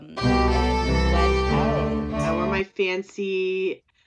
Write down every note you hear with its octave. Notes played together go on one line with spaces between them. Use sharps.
C2 B2 G4
A4
C2 C3 E3
G4
D2 D3 A3
D2 D3 A3